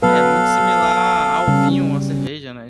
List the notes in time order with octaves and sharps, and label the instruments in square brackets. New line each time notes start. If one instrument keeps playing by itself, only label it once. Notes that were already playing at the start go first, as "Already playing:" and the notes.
[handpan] F#3 B3 B4 [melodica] A4 F5
[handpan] C#3 G3 C#4